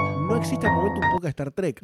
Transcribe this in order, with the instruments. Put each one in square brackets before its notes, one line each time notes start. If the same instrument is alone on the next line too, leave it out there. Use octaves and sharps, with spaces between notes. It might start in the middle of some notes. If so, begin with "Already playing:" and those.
Already playing: [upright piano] G1 C#6 C#7
E3
F2 A#5 A#6
A#5 A#6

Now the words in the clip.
No existe al momento un podcast de Star Trek.